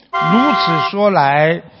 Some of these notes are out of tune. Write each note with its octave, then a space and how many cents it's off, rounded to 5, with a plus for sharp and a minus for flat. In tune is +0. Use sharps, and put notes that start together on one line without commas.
G4 -35 F5 -20 C6 +0